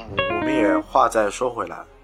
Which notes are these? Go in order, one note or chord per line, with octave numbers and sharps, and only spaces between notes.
C#5
F4
D#4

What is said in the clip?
我们也话再说回来，